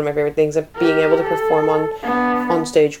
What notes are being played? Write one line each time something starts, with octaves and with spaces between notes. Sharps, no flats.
G4 A#4
A4
B3 D4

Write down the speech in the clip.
of my favorite things of being able to perform on, on stage,